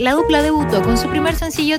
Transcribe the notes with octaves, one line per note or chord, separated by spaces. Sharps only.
A#4
E2 F#4